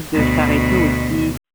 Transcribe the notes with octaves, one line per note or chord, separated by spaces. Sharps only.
D2 B2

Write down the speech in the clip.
de s'arrêter aussi